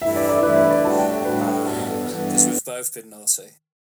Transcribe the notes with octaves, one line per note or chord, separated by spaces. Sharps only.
G2 E3 A3 E4 E5
D5
D5
G2 E3 A3 E4 B4
B4
D5
A2 G3 D4 F#4 A5
G5
E5
A2 G3 D4 F#4 B4
G2 E3 B3 A4
G2 E3 B3